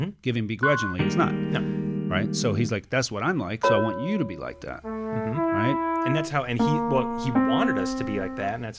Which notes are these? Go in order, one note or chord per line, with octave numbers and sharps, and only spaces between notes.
C6 C#6 F#6
D#3 G3 G#3 A#3
F4 A#4 C#5 B5
A3
E4
A#3
C4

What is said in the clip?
Giving begrudgingly is not. no Right. So He's like, that's what I'm like. So I want you to be like that. Mm-hmm. Right. and that's how and he well he wanted us to be like that and that's